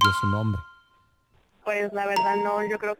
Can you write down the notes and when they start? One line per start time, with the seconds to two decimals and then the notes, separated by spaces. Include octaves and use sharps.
0.01 C6 F6
2.16 A#5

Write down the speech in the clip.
dio su nombre. pues la verdad no, yo creo